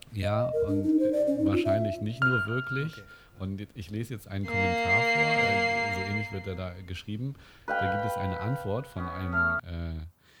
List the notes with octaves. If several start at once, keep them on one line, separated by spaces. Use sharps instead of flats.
D#5
D#5
A#4
D4
D#4
C5
D5
C#4
D#4
F4
E5
F6
A#3 C7
B4 F5 G5
B3 C#4
A3 F6